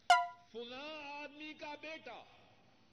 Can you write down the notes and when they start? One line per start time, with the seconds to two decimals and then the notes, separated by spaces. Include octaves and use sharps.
0.10 F5 B5